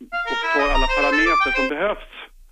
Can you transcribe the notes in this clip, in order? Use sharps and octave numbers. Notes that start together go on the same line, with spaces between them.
F5
A#4
E4
D#5
A#5
C5
C5
A4
D6
G5
C5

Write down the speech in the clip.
och tar alla parametrar som behövs